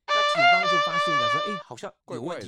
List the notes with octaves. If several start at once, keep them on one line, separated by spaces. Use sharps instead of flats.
D5
F5
D5
D5